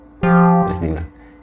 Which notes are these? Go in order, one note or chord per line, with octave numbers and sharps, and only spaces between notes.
F3 G4